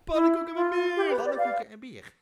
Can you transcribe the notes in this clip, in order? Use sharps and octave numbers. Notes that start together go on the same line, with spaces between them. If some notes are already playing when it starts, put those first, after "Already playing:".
E4
F4
G4
B4
D5
F5